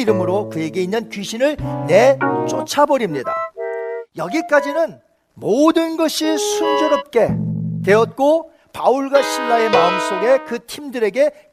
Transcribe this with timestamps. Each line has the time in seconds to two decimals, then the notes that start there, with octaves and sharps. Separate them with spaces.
0.07 A2
1.58 C3 B3 C#4 D4
2.21 A#2 C#4 D#4 F#4 A#4
3.07 D4 B4
3.24 E5 C6 E6
3.56 G4 A#4 E5
4.27 F5
4.53 C#5 D5 B5
6.24 G#4
6.63 C#5 B5
7.28 A#2 E3 G#3 A3
9.15 D#4 G#4 B4 C5
9.73 B4 E5 E6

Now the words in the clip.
이름으로 그에게 있는 귀신을 내 쫓아버립니다. 여기까지는 모든 것이 순조롭게 되었고 바울과 신라의 마음속에 그 팀들에게